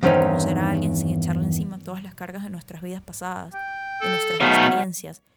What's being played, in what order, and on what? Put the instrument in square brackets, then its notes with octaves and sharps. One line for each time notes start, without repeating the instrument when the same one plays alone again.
[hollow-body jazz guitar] E2 G2 D#3 C4 C#4 D#4
[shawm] G5
[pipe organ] A4
[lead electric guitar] B2 [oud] F#3 G#3 [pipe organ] A3 B3 D#4 [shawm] F5